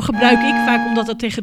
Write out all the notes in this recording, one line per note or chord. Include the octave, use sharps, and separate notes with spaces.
A#3 G#5